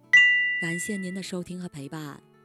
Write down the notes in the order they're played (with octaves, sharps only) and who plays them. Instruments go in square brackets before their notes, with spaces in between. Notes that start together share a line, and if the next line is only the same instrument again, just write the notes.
[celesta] B6 F7